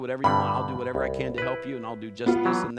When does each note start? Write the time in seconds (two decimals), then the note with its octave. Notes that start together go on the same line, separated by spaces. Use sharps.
0.24 G2 D3 G3 B5
0.95 C2
1.38 E4 B4
2.26 B3 F4
2.45 E3 F#3 G4